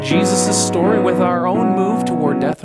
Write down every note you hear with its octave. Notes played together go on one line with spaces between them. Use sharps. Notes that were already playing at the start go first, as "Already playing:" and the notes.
Already playing: G#2
F#3 B3 D#4
G#2
F#3 B3 D#4
B2
F#3 C#4 F#4
B2
F#3 C#4 F#4